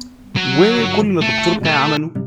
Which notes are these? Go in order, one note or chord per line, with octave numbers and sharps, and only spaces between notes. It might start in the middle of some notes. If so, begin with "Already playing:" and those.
F#3
A3
A3